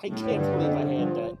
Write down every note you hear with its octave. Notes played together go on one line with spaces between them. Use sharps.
A2 A3
F2
G2 D3
F2 D3
G2 D3
G2
F3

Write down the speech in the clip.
I can't believe I had the